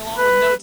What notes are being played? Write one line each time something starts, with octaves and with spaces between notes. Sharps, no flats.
B4